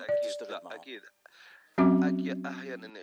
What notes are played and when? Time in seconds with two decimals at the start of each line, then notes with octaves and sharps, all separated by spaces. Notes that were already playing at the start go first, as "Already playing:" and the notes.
0.09 D5
1.78 F#3 C4 C#4 F#4 E5 D6